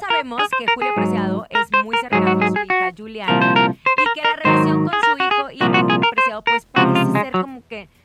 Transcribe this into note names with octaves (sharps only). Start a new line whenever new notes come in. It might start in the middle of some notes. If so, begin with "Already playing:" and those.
A#4
G#4
C5
A#4
G#4
G#2 F#3
A#4
C5
A#4
G#2 F#3 G#4
F#4
G#4
G#4
F#4
C2 A#2 F3 A#4
C5
A#4
C5
C5
A#4
A#4
G#2 D#3 F#3 C5
G#4
A#4
F#4
G#4
C2 A#2 F3 F#4
F#4
G#4
A#4
C5
A#4
C#2 C3 F3 F#4
F4
G#3
F#3